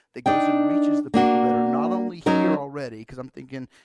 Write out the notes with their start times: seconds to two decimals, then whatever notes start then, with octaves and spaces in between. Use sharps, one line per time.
0.26 D4 D#4 G5
1.14 A#3 D4 F#4
2.26 F#3 C#4 D#4 A#4